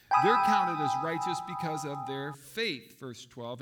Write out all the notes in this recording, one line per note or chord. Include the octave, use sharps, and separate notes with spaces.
G5 G#5 B5 D#6 E6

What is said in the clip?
They're counted as righteous because of their faith, verse 12.